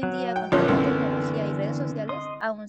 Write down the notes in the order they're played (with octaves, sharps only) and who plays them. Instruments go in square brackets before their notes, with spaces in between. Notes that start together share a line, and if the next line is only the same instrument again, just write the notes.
[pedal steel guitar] F#3
[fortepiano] G5
[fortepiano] A#1 F3 C#4 [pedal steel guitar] D3 E3 B3
[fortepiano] C2 F#2
[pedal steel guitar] D#5 C6 D#6